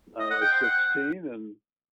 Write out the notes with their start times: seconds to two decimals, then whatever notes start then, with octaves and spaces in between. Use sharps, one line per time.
0.20 D#5
0.30 F#5
0.41 G5
0.52 C5
0.63 F#5